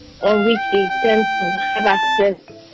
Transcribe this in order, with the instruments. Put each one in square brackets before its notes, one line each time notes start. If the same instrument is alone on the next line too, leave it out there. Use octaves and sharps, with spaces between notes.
[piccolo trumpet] F5
G5
G5
G5
A5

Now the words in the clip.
on which they tend to have access to